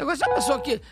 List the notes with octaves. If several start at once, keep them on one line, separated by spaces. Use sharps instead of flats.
B4 F#5 G#5 A5